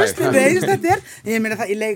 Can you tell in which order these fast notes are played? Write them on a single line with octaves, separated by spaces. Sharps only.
F#4 G#4 A4 G#3 F4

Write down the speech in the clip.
ruslinu, þetta er Ég meina það, í